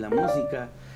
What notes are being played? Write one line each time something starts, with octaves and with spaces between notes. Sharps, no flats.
A#4
G5
F5
D5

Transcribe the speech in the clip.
la música